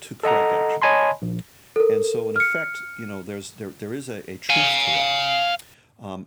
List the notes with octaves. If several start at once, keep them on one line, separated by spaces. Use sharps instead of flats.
A4 D#5 F#5 A#5
C#5 D#5 G#5 A5 B5 C6
A#1
A4 A#4
F6 C#7
F5 G#5